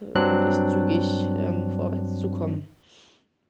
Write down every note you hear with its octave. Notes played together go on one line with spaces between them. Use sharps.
G2 F#3 C4 D4 F#6